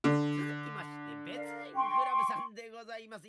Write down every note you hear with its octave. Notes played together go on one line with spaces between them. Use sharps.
D3
A#4 D5 F5
G5 C6 C#6